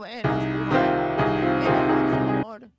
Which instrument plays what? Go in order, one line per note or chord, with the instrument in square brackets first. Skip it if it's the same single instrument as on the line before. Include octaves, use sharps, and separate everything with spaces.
[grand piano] C2 [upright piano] D#4 G#4
[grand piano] C3 D#3 C4 F4
[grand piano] C2 [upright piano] D#4 G#4
[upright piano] C4 F4
[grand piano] C3 D#3 C4 F4 [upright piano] D#4 G#4
[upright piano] D#4 G#4
[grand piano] C2 [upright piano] D#4 G#4
[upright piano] G#4